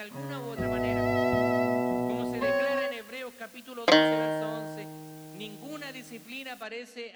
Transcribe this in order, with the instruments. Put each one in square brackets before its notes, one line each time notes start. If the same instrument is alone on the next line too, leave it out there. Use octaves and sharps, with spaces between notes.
[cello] C#3
[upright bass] G#1 G#2 [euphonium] B2 [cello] E5
[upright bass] A2
A#1
[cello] C4 C#5
[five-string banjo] D#3 F3